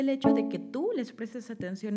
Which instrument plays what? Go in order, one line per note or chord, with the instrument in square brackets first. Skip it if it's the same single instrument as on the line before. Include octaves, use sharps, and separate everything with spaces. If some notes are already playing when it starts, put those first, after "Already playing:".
[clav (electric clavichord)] A3 C#4